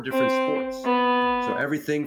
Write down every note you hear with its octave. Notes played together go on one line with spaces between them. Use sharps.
C4
B3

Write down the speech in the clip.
different sports. So everything